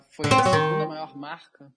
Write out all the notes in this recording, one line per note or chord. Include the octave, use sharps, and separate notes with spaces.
D3
C4
B3
F#3
D#3